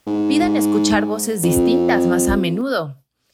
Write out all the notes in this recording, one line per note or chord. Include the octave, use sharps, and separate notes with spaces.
G#2
F2